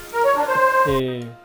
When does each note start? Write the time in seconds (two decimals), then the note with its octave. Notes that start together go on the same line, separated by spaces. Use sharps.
0.13 A#4
0.25 C#5
0.36 D4
0.48 C5